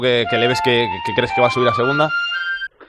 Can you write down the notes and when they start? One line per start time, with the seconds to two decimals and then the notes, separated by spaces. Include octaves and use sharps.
0.24 F5
0.51 A5
0.77 A5
0.90 A#5
1.03 A#5
1.16 A5
1.29 G5
1.47 C6
1.55 D6
1.74 D#6
1.82 F6
2.07 F6
2.34 G6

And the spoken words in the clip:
que, que le ves que, que crees que va a subir a segunda.